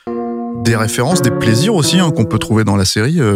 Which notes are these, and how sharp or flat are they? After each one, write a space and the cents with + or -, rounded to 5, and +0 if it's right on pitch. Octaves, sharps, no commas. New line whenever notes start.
A#3 +25 F4 +15
D3 -45 F3 +40 C#5 +0
E3 +15 E4 -40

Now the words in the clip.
des références des plaisirs aussi hein, qu'on peut trouver dans la série